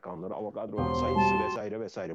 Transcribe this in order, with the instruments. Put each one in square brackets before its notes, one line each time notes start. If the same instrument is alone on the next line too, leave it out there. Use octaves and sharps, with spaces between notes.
[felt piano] E1 [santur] F3 F#3 G4 [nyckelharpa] C6
[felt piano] G3 [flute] A5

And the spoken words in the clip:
kanunları, Avogadro sayısı vesaire vesaire.